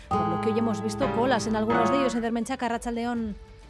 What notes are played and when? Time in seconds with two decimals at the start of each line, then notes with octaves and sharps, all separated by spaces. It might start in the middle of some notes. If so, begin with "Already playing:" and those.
0.11 A2 G#3 G5 D#6
1.02 C#3 G3
1.70 A#2 E3 F4 C#5 F#5 D#6